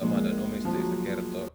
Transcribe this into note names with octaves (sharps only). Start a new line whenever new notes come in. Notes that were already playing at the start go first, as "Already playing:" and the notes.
Already playing: A#1 A#2 F3 G#3 A#3
F3
F#3